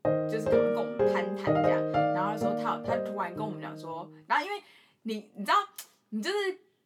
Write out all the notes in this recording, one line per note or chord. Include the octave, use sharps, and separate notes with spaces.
D#3 C5 D#5
C5
A#3 A#4 D5
G3 G#4 C5
D#3 D#5
F5
C5 D#5
D#3 D5 F5
A#3 D5 F5
D5
G3 C5 D#5
D#3